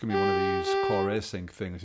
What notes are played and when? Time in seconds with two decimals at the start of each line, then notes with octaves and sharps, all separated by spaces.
0.11 G4
0.66 G4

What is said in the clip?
going to be one of these core async things.